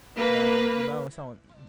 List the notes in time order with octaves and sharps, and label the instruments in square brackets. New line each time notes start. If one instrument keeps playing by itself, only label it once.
[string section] A#3 B4